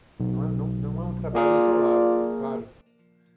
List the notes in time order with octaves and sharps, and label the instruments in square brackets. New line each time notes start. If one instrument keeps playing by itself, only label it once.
[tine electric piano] B1
[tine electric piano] A#3 G#4 A#4 [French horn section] F4 D5